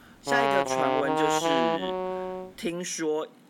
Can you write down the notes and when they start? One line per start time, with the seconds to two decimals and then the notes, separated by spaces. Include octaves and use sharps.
0.27 C#3
0.65 C3
1.03 D#3
1.41 E3
1.79 F#3